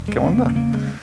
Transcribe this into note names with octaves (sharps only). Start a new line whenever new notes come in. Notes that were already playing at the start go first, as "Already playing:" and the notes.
Already playing: E1
G#3
C#3
B3
A#3
C#3 A#3
G#3